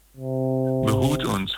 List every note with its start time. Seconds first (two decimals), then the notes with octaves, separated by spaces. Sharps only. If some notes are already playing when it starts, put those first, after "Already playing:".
0.17 C3